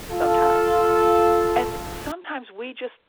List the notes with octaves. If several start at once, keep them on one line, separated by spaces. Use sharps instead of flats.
F4 A4